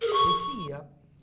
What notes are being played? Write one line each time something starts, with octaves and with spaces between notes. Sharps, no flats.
A#4
G#4
C#6